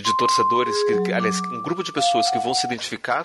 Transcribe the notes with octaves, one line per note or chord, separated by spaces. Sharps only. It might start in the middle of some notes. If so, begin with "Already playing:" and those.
C6
G#4
F#3
D6
F5
F#5